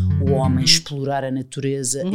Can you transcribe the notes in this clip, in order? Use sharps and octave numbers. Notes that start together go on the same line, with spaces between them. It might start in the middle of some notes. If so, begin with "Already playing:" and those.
Already playing: F#2
D3
D3 F#3
F#2 F3
E3